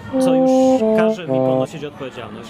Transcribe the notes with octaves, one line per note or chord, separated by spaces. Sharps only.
C4
A3
C3